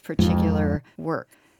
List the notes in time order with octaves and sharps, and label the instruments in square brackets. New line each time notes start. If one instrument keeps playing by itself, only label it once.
[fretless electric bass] F2 G#2